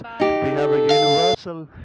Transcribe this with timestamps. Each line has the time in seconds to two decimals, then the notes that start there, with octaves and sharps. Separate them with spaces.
0.20 D#4 G4
0.56 A4
0.91 F5